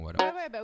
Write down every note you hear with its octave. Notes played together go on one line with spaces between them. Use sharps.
F#3